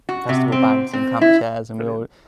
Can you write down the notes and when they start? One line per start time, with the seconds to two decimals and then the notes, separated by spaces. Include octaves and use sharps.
0.09 F#4
0.29 C3
0.52 C4
0.93 C4
1.21 E4